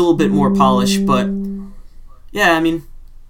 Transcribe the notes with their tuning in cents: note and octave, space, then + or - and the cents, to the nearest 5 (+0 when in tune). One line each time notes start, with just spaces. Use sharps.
G3 +5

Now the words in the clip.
little bit more polish, but yeah, I mean,